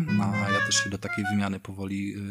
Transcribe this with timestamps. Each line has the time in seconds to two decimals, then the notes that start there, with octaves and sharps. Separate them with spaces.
0.08 A2 F3 G#3 B4
0.33 C5
0.47 D5
0.58 C#5
0.75 C#5
1.08 F5
1.24 F#5